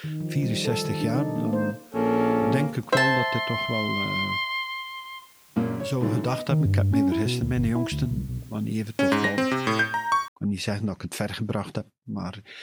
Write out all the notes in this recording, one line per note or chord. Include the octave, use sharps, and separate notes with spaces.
D#3
F3
G3
A4
D#3
D4
D#4
A#3
C5
A#1 A#3 C#4 A4
C5 E5 A5 C6
A#1 F#2 A#2 A#3
C#5
G#2 D3 E3 F#3
B3 D#5
D#3
G2
C#4
E4
B2
D2
G1
E4
D2
C2
B1
C#4
G#2
A#6
C4
C3
A2
G6
A#5
C#6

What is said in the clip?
64 jaar, dan denk ik wel dat hij toch wel eh, zou gedacht hebben, ik heb mij vergist in mijn jongsten, want even toch wel, ik kan niet zeggen dat ik het ver gebracht heb, maar